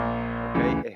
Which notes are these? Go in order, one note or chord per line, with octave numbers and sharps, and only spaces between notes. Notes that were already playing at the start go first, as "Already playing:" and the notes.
Already playing: A#1 A#2 A#3
D2 C#3 E3